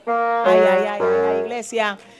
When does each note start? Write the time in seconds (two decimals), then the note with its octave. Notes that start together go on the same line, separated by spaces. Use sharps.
0.08 A#3
0.45 F#3
1.00 F#2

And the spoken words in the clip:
Ay, ay, ay, ay, ay, iglesia.